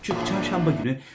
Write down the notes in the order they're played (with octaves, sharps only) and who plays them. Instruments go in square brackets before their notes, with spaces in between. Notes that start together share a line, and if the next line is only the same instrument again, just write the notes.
[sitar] E2 F3 E5 [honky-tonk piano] A#2 [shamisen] F#3 [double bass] A#3 D4